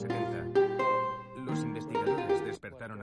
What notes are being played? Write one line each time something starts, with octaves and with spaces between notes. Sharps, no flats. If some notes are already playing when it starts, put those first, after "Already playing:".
Already playing: A#2 G3 A#3
F4
G4
C5
D#3 A#3
A#4
G4
F4
G4